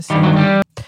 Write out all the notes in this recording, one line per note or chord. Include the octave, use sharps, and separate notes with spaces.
G2 D#3 G3
F#3
G3